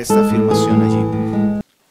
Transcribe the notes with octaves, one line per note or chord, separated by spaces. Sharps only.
G#3 A4
A2
E3 G#4
A2
E3
A2
G#3